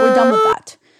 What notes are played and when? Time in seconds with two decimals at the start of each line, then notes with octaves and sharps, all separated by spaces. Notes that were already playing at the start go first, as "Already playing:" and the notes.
Already playing: C4
0.31 A4